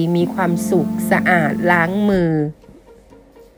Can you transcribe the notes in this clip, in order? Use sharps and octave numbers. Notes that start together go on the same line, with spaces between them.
G2 F3 A3
B1 B2 A3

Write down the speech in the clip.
มีความสุขสะอาดล้างมือ